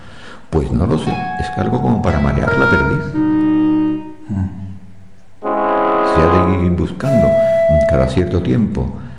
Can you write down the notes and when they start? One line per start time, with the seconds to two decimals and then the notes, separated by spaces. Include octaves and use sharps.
1.07 F#4 G#5
2.10 E4
2.46 A#4
3.12 B2 G3 D#4
5.44 G#3 C4 C#4 E4 F#4 G#4
7.03 E5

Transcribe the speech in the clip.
Pues no lo sé. Es que algo como para marear la perdiz. Se ha de ir buscando mm, cada cierto tiempo